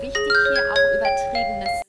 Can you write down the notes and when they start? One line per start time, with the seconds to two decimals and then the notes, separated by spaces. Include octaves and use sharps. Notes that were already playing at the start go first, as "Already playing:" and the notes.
Already playing: C#5
0.15 G#4 A#6
0.30 F6
0.35 G6
0.45 C#5
0.56 G#6
0.76 C#5 G#6
1.05 G5
1.35 F5
1.66 F5